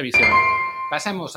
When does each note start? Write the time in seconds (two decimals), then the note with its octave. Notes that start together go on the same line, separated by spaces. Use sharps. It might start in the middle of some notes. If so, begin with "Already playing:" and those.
0.14 D7
0.23 C7
0.31 C6